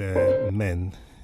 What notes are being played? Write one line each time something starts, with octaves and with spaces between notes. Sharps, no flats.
C5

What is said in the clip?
uh, män